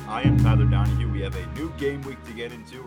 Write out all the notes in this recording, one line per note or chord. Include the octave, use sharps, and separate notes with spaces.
C#2 B2 G#3 D4